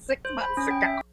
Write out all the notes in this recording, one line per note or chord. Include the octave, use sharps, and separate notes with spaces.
C5
B5
C#4
G5
E5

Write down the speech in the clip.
six months ago